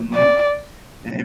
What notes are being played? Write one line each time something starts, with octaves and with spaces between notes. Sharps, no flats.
D5